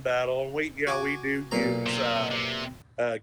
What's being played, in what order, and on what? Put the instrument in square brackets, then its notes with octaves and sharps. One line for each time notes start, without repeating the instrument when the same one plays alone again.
[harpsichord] F#4 G#5 D6
B1 A#2 A#5
[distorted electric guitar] C3
C3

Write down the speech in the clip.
battle and we you know we do use uh, uh,